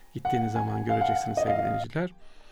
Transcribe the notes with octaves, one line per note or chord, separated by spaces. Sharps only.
F#5
G#5
F5
F#5
D#5
F5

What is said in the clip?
gittiğiniz zaman göreceksiniz sevgili dinleyiciler.